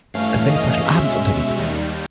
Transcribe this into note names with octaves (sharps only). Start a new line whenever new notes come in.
G2 E3 A3 C#4 F5
D#5
B2 G#3 C#4 E5
D#2 D#3 G3